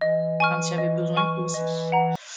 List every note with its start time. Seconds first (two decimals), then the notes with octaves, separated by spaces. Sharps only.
0.01 E3 D#5
0.40 G#5 C#6 F6
0.78 D#5
1.16 G#5 C#6 F6
1.54 E3 D#5
1.92 F#5 A#5